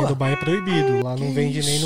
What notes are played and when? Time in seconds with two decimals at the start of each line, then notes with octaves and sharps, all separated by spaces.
0.21 F#4
0.68 G4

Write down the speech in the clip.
em Dubai é proibido. Lá não Que vende nem isso?